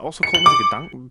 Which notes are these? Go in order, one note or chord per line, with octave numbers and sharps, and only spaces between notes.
C#7
F#7
D6